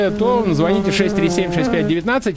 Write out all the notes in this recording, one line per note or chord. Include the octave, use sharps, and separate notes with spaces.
G#3
G3
G#3
G3
G3
G#3
G3
F3
C4
A#3
G#3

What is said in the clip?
то звоните 637-6519.